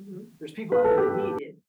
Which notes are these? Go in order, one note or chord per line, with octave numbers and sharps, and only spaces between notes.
B4
A4
G4